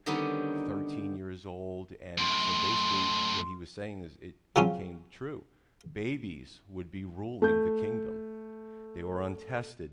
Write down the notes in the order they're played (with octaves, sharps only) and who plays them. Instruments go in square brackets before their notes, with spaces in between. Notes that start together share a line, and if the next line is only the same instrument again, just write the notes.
[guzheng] D3 D#3 G3 B3 C#4 D#4
[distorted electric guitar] F#2 A2 [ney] C6
[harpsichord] C#3 F3 F#3 C4 C#4
[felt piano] A3 G6